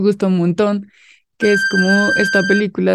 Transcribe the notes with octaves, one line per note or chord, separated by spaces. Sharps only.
G6